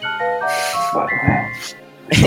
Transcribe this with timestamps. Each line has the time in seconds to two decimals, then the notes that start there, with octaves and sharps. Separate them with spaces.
0.02 A5 F6 F#6 C#7 F#7
0.19 B4 F5 A5 A#6
0.41 D5 E5 F#5 A#5 D6 G6
0.73 F5 C#6 E6
1.06 C6 A6 B6 C7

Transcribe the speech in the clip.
Vale. ¿Eso